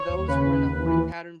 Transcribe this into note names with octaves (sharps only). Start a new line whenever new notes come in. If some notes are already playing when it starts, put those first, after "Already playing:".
Already playing: C#5
D#2
C#3 B4
D#2
D#2
E3